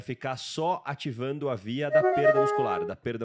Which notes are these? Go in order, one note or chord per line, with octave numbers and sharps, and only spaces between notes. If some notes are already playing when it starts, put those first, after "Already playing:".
D#5
F#4
F5
D#5
G#4